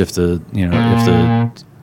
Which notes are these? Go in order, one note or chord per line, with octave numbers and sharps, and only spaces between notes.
A#2